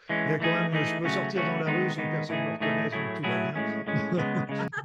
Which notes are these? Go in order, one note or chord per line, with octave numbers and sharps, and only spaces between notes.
E3 G#3 C#4
E3 A3 D#4 G#4
E3 A3 D#4 G#4
C#3 F#3 A3 C#4 F#4
C#3 F#3 A3 C#4 F#4
D#3 G#3 B3 D#4
D#3 G#3 B3 D#4
A2 E3 A3 D#4 G#4
A2 E3 A3 D#4 G#4
A2 F#3 A3 E4 G#4
A2 F#3 A3 E4 G#4
A2 G#3 C#4
A2 G#3 C#4
C#3 G#3 B3
C#3 G#3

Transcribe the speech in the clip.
il y a quand même, je peux sortir dans la rue sans que personne me reconnaisse, donc tout va bien.